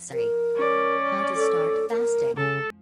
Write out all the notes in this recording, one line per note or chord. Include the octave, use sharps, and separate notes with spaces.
A#4
C#4 D5
A4
A#4
C#3 A4